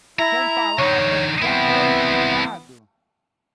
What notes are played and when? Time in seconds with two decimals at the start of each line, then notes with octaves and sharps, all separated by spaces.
0.19 E4 A#5
0.79 D3 D#4 C#5
1.42 E3 B3 C4 E4